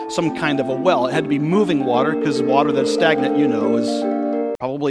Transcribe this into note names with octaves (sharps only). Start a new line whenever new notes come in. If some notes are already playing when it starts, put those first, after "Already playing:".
Already playing: E4 A4 A5
A3 C4 F4 G5
E5
G5
A3 C4 F4
A3 D4 G4
A3 D4 G4 F5
G5
A#3 D4 G4 A#4
A4
A#3 D4 G4 A4
A#4
A4
A3 D4 A4 A#4
C5
F5
G5
A3 D4 A4 G5
A4
A#4
A#3 D4 G4 D5
D5
F5
A#3 D4 G4 G5
F5
D5
A#4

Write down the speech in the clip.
some kind of a well. It had to be moving water because water that's stagnant, you know, is probably